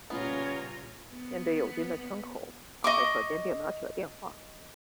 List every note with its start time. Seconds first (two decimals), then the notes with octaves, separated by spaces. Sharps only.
0.10 A#2 C#3 G3 B3 C#4 F4 C#5 A#5
1.14 B3
2.84 D#5 C#6 D6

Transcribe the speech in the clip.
面对友军的枪口，巴塞特坚定拿起了电话，